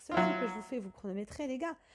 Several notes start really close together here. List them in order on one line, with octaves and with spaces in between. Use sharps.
F4 E4 F#3